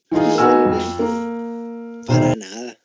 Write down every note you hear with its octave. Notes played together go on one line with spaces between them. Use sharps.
E3 D#4 F4 G#4
B3 D#4 F#4 G#5 E6
F2 F3
A#3
E1 C3 D#3 C5